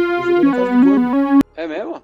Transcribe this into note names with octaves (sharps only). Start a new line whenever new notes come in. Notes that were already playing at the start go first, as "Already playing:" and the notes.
Already playing: F4
C#4
B3
C#4
B3
C#4